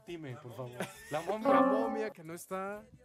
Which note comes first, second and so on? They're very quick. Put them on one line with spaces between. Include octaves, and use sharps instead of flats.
C#4 C4 D5